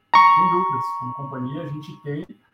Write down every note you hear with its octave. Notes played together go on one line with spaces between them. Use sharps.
A#5 C#6